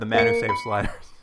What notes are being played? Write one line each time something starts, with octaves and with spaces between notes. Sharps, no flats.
A#3 C#7
B5